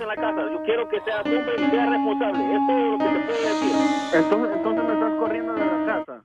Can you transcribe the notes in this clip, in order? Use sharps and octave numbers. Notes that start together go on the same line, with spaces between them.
D#4
D4
D4
C#4
C#4
D#4
D4
D#4
C#4
D#4
D4
D#4
E4
E4
D#4
D#4
E4
D4
D#4
D#4